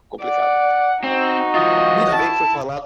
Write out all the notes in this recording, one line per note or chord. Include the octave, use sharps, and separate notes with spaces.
D5 F#5
C4 D#4 F#4
D#3 F3 F4 D#5
E4 A5